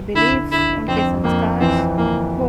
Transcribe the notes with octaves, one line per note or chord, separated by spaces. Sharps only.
D3 E4
D3 E4
F2 C4
F2 A#3
E3 C4
E3 A#3